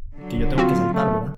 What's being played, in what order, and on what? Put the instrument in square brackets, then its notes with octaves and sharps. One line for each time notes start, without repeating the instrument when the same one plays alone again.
[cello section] D3 F#3
[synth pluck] C4 F#4 [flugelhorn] F4
[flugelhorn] A3